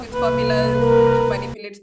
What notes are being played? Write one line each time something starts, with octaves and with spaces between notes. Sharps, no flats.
C2 A#3 B4
A#4